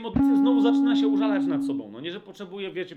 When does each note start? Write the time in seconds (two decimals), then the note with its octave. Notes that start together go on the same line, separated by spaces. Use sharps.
0.16 C4 C#4